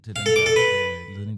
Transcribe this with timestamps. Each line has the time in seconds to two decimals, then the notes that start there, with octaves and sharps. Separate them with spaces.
0.16 F5
0.26 A4
0.36 D6
0.46 A4
0.56 B4